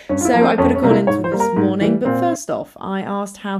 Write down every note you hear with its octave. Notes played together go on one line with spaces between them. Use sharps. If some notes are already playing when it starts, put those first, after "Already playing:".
G2 C#4
F4
E4
F3 A#3
C4
F2 C#4
C#4
C3 G3 A#3
E4
G#2 C#5
C5
G3 A#3
A#4
G#2
E3 G3
A#2 C4